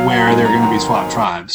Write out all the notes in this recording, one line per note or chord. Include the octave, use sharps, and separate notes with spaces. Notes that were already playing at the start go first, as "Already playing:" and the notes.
Already playing: F#3 F5
F#5
A#5
G#2 G#5
A#5
D#3 A#5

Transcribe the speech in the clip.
Where they're going to be swapped tribes.